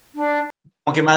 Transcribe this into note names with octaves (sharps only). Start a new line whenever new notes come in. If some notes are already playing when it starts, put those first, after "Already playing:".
D4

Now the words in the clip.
Como